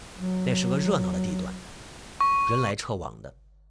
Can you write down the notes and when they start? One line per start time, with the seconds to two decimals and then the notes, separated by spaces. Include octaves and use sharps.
0.17 F#3
2.21 C#6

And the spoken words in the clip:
那是个热闹的地段，人来车往的，